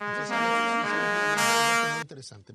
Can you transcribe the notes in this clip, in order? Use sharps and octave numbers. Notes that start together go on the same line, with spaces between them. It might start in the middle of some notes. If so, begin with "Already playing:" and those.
Already playing: G#3
A#3
G#3
A#3